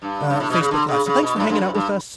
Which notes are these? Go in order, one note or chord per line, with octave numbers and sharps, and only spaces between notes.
G2
G2
A2
B2
C#3
D3
C#3
C#3
B2
G2
A2
G2
F#2
G2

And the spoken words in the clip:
uh, Facebook Live. So thanks for hanging out with us.